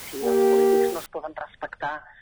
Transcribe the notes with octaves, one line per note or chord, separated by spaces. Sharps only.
A#3 G4